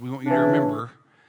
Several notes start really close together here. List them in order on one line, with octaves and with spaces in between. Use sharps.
D4 C#3 E3